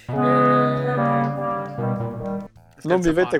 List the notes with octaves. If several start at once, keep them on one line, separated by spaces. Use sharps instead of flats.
B2
C#3 G#3 B3
B3
G3 A#3
G3 A#3
B2 D#3 G3
A#2
D#3 G3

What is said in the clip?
Ehm, Non vivete parte.